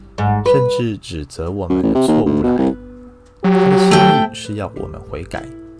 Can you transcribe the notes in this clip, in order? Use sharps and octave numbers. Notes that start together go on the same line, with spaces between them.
G#2
B4
F#2
A1
C3
D#2
D2
B2
C2
F#3 G4
A3 G5